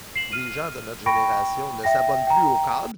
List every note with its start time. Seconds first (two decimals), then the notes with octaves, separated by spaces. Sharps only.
0.15 C7 E7 F#7
0.32 F6 D#7
1.06 G5 B5 C#6 A#6 D7
1.84 E5 G5 A#6
2.27 G5 A#5